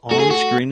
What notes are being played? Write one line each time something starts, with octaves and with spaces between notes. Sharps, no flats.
A3 F#4
G#4
F#4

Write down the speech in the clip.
On Screen